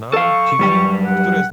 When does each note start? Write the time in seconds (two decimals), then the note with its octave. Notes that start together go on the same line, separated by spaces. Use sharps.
0.13 A4 F5 C#6
0.59 F#2 G3 G4
1.06 F#5